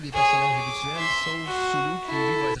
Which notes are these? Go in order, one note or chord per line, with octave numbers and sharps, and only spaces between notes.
G#4 C#5
D6
E5 C6
F#4
E4 A4